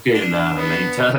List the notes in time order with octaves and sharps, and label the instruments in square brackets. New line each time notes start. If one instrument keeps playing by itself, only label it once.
[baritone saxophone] D4
[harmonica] B3